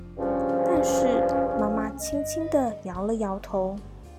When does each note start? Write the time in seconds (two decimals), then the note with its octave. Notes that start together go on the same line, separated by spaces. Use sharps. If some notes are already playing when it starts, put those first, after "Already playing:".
0.18 G2 C#3 F3 C#4
1.99 D#5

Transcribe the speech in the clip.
但是妈妈轻轻的摇了摇头。